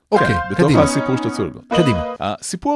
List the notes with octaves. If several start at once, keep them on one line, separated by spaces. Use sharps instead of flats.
C5 F5 C6 G6
B3 C#4 D#4
A#3 B4 D#5 F#7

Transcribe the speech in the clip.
אוקיי, כן, בתוך קדימה. הסיפור של הצוללות. קדימה. הסיפור